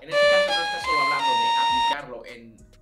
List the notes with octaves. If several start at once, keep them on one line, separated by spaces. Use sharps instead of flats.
D5
G#5
C6
A#5